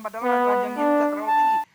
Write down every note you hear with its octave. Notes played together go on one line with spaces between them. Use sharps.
B3
D4
A5